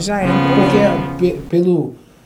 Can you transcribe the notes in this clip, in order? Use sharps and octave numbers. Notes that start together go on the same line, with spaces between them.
C#3 F3 B3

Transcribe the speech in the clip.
Já é um problema. Porque pelo,